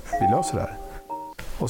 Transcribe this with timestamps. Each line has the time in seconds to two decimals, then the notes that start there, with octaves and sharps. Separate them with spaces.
0.13 D#4 G#4 C5 F5
0.21 G5
0.37 C#6
0.45 D#4 G4 C#5
0.77 G4
0.82 C#5
1.09 D#4 A#4 C#5 A#5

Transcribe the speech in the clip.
vi löser det här. Och